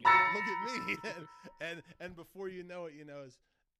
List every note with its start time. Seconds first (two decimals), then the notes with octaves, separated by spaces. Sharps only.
0.05 A#5 B5 E6 A6 A#6 C#7